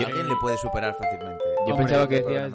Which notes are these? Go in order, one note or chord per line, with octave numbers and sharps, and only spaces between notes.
E6
B5
D5
G5
A4
F5
A4
C5
A5
F5
G4
B4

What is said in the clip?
Yo- alguien eh, le puede superar fácilmente. Yo Hombre, pensaba que decías